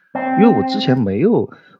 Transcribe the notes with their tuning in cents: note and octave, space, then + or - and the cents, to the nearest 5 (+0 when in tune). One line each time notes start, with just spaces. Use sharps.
C4 -5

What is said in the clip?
因为我之前没有。